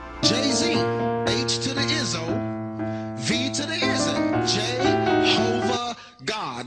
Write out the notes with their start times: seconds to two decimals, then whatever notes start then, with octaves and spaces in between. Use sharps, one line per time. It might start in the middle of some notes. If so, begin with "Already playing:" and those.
0.22 A2 D4
0.36 A3
0.49 A#3
0.61 A#3
0.74 A#2 A#3
1.00 A#3
1.26 A#2
1.77 A#2
2.28 A2
2.79 A2
3.31 A2
3.82 A2 C4
4.00 D4
4.16 D#4
4.33 A#2 F#4
4.79 F#4
4.84 A2 G4
5.06 F#4
5.10 D#4
5.35 A2 F#4
5.62 G4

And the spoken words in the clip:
Jay Z, H to the Izzo, V to the Izzy, Jehovah God.